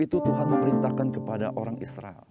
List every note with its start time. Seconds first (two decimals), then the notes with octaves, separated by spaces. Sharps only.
0.13 D4
0.25 C3 A3 C4
0.49 D4 G4 D5 F5
0.72 A3